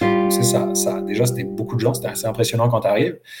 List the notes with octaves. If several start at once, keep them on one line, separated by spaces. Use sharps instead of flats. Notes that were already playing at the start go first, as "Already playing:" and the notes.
G3 F4